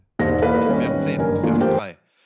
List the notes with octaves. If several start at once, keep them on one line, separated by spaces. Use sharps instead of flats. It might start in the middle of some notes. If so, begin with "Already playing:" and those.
E1 G#2 G4 C5 F5 A#6
A#3 E4 B4 D5 D#5 F5
G#1 G3 C#4
F#1 G2 A#4 G#5
E3 A3 A#3 D4 F4
G4 A4 A#4 C5 G5